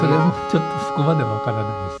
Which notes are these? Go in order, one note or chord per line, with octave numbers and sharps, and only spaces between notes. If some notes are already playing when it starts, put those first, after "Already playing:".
Already playing: C#4 G#4
B4
A#4
B4
C#5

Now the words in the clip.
それもちょっとそこまではわからないです。